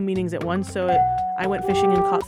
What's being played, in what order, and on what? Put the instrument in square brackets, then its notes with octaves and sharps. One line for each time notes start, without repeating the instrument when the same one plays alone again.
[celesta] F#5
[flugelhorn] G4